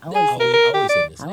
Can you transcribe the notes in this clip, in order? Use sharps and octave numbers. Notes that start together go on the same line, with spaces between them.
G#4
A#4
A#4
G4
D5